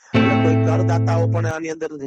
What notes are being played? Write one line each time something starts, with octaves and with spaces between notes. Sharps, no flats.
A2 A3 C4